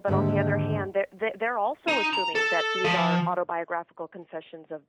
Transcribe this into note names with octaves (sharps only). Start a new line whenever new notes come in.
D#2 G#2 D3 G4 D#5 E5
D#4
A#5
A4
F3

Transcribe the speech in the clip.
But on the other hand, they're they're also assuming that these are autobiographical confessions of